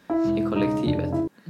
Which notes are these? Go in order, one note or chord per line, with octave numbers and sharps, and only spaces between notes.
E4
E1
C#3 D#4
F1 D4
E4